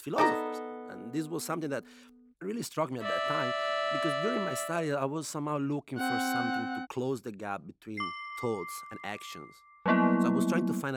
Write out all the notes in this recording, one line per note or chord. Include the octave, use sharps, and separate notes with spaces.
B3 D#4 A4 D5 A#5
D5 E5
C4 F#5
D6 C7
F#3 G3 A#3 B3 E4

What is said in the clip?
philosophers. And this was something that really struck me at that time because during my study, I was somehow looking for something to close the gap between thoughts and actions. So I was trying to find